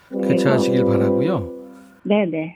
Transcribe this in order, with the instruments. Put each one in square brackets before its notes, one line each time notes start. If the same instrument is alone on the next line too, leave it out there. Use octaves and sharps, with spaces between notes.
[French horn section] G3 C4 F4 B4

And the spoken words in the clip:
쾌차하시길 바라고요. 네네.